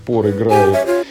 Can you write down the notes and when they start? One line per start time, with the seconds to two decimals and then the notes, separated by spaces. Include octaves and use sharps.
0.22 B4
0.50 G4 G#5
0.73 C#5 E5
0.86 F4 C#5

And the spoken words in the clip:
пор играют.